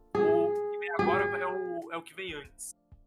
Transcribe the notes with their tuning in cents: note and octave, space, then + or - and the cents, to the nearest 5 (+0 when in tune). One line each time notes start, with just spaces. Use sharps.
G#4 -5
G#4 -35